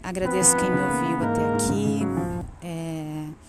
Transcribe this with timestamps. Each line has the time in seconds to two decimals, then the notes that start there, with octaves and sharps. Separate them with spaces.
0.25 B3 C4 B4
0.41 F3
0.57 D#4
0.73 C#3
0.89 A#3
1.05 E3
1.21 G#2 A#3 A#4
1.37 G#3
1.53 G#2
1.69 C#3
1.85 C#3
2.01 F#3
2.17 F3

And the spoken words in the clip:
agradeço quem me ouviu até aqui, é,